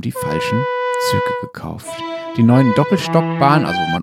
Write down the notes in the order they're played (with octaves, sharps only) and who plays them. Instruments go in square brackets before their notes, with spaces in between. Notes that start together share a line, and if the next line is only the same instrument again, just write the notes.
[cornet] B4
[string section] E4
B4
E3
G5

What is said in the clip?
die falschen Züge gekauft. Die neuen Doppelstockbahnen, also wo man